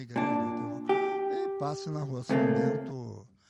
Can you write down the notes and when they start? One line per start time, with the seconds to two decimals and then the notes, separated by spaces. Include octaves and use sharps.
0.16 A#2 D4
0.89 G4
2.29 C#2 C3 A3 A#3